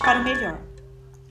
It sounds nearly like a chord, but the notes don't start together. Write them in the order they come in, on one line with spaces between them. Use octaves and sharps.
C#6 A6 G#6